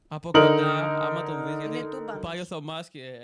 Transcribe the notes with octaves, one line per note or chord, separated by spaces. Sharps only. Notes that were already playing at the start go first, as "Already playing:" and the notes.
D3 D#4 A#4 F#7